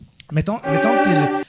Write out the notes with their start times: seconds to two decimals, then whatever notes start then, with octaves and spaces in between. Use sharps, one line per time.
0.65 C#4 D4 G4